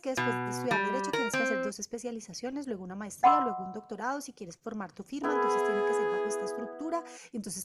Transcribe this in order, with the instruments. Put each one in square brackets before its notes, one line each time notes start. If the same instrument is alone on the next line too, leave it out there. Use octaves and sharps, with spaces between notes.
[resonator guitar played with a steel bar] B2
G3
A#4
C4
[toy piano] D#5 F#5 B5 C6 D6 E6
[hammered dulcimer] B3 E4 [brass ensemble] G#4